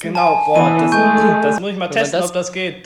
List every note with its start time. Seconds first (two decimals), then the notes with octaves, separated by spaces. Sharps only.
0.15 G#5 A5
0.56 E3 B3 D#7
0.92 G#3 A3 G#5 C#6 G6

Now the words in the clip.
Genau, boah, das, das muss ich mal testen, das- ob das geht.